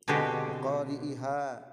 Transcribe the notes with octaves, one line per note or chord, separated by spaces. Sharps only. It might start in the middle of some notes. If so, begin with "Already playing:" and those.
B2 D3 G#3 C4 F#4 G4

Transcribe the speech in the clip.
Wa qari'iha